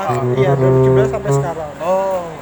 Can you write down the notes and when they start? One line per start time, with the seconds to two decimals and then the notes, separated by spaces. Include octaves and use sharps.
0.08 B2
0.21 B2
0.35 C3
0.45 C#3
0.56 C3
1.26 C#3